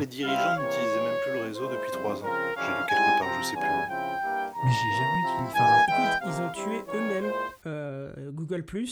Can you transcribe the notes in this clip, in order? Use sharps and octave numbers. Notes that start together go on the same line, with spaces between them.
G2 G3 C4 E4 F5
C3 E3 A#3 C#5
G2 E3 G#3
A#2 F3 C4
A#2 G#3 E4 C5
F2 C#3 G3 C4 E4
C#3 F3 C4 A#4
F2 C3 E3 G3 C#4 F5
G#2 G3 C4 E4 G#5
C3 F3 C4 A#5
E2 C#3 E3 G3 G#5
C#3 F3 C4 E4 G5
G2 G3 A#3 E4
E2 C#3 E3 G3 A#5
C3 E3 A#3 C#4 E4
C3 F3 C4 E4
G2 E3 G3 A#3 G#5
E2 E3 G#3 E4 G5
C3 F3 A#3 F5
G2 G3 C4 E4
F2 E3 G3 A#3 C#4 C#5
A#2 G#3 E4 C5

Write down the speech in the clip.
les dirigeants n'utilisaient même plus le réseau depuis trois ans. J'ai lu quelque part, je sais plus où. Mais j'ai jamais utilisé, enfin, Écoute, ils ont tué eux-mêmes euh, Google+.